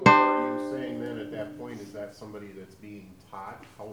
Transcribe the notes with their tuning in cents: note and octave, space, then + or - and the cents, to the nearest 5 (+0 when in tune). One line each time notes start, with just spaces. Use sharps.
D4 +35 G4 +15 C5 +0